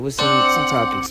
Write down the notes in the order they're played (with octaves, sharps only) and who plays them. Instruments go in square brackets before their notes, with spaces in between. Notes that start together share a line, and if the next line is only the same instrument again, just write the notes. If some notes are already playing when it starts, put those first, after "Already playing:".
[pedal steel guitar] C4 C5 [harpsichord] D4 [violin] F#5 [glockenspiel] D6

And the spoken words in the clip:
with some some topics